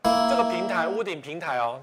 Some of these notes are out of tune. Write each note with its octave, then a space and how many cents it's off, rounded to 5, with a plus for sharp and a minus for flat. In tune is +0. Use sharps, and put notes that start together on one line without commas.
A#3 +0 E4 +0